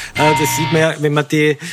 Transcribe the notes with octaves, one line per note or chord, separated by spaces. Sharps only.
B1 A#5 C7